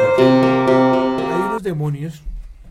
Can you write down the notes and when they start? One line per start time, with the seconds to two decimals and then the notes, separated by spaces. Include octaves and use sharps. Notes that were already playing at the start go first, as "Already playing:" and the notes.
Already playing: A#3 C5
0.18 C3
0.43 A#3
0.67 C3
0.93 C3
1.18 A#3